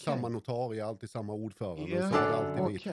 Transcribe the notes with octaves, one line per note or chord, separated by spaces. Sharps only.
F#2 D3 D4 A4 D5 F#5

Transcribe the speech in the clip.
samma notarie, alltid samma ordförande Ja, och så var det alltid vi okej.